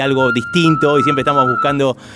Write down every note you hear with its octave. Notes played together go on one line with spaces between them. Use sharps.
F6
F6
E6
F6
E6
E6
E6
F6
E6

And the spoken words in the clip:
algo distinto. Y siempre estamos buscando